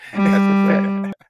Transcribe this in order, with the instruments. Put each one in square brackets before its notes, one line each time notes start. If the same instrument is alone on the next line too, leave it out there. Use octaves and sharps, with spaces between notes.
[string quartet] G3